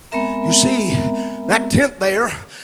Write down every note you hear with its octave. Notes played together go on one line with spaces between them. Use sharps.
G#3 B3 C4 A#4 E5 A#5